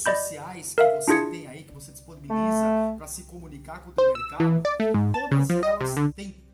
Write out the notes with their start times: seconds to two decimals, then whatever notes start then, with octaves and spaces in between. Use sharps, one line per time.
0.06 D5 D#5 B5 G6
0.78 A#4 E5 F5
1.08 D4 E4 F4 G#4 G#6 C#7
2.29 A3
3.98 C5
4.15 E6
4.40 E3
4.65 D5
4.80 A3
4.94 G#2
5.14 A5
5.31 C#3
5.50 F3
5.63 D#5
5.81 C3
5.97 D3